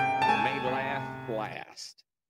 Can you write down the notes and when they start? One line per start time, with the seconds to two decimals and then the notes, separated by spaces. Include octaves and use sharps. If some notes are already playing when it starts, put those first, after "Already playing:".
Already playing: C3 A3 G5
0.22 A5
0.28 A3 G#5
0.67 C3